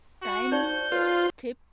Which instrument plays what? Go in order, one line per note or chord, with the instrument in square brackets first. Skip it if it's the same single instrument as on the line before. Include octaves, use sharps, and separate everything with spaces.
[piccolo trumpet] F#4
[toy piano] D#4 C5 D5 [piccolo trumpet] G6
[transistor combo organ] F4 [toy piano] B4 C5